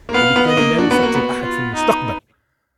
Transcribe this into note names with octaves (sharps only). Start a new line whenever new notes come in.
A#3
B3 F5
B3
D#5
A#3
D4 F#4
B3
A#3
B3
F4
D#4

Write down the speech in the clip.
وبالتالي لا يفكر أحد في المستقبل